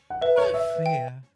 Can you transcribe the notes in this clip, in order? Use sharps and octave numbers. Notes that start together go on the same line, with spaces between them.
F#5
B4 E5
C#5 C#6
E5 E6
B4
G5